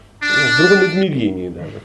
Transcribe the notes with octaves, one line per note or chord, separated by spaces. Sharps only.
D4